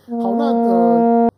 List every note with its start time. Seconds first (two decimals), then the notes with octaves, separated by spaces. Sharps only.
0.10 A#3